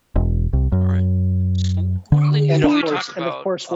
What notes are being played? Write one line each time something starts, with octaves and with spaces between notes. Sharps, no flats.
E1
C2
F#2
D3
D4